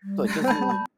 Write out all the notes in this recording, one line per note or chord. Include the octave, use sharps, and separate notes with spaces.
G3
A5 B5 G6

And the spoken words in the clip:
对，就是